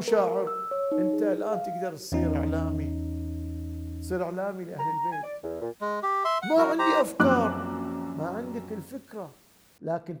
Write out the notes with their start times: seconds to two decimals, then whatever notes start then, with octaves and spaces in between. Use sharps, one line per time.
0.08 A#4
0.47 E6
0.71 C#5
0.92 D#4
1.13 G#4
1.52 F5
2.12 E2 C#4 D#4
4.79 A#5
5.12 G#5
5.23 D5
5.43 E2
5.61 A#2
5.81 G#3
6.03 G4
6.25 E5 C6
6.42 F#5
6.58 F#4 A#4
6.79 G4 C5 A#5
7.20 A#1 F#2 C4 D6 F#6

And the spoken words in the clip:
شاعر. أنت الآن تقدر تصير إعلامي. تصير إعلامي لأهل البيت. ما عندي أفكار ما عندك الفكرة. لكن